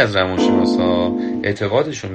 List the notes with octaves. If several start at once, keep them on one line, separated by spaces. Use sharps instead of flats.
A3 B3 D4 D#4 F4 A4